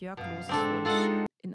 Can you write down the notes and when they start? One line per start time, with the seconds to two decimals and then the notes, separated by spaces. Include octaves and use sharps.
0.17 F#2 B2 F5
0.49 G#2 D3 C4 D4 A4
0.85 G#3 D#4 F4 A4 F#5